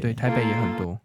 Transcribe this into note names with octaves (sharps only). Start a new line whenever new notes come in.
A#3 F4 A4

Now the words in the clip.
对，台北也很多。